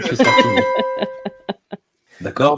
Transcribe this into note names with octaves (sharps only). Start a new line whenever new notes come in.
C5 B5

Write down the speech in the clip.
Ce sera fini. D'accord?